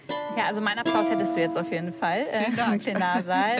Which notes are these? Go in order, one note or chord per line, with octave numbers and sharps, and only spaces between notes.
D4 B5 C6
E4 F5 D6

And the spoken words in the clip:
Ja, also mein Applaus hättest du jetzt auf jeden Fall äh, im Plenarsaal.